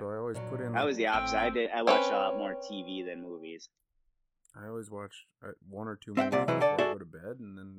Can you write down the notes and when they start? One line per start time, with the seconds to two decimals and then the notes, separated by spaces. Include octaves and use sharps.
0.34 G2 A#2 F#3
1.13 G#1 A2 C4 G5
1.87 C4 C#4 B4
6.17 C4 E5 F#5 G5
6.32 C2 C3 D5
6.48 C3 E3 F#3 G#3 E4 B4
6.60 D3 A4 D5
6.79 F#4 G#4 A4 D5 E5